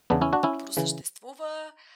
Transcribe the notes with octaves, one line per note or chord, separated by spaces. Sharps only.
E2 C#3 E3 B3 D4
C#4 E4
D4 F#4
C#4 E4
C#3 E3